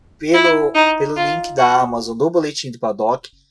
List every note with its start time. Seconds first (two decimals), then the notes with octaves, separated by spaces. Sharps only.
0.33 E4
0.75 D#4
1.17 F4
1.59 F#4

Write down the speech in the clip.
pelo, pelo link da Amazon do Boletim do Paddock,